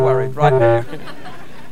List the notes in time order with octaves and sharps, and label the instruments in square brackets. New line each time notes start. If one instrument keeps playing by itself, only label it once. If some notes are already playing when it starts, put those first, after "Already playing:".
Already playing: [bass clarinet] C3
D3
C3
A#2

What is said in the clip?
worried, right there.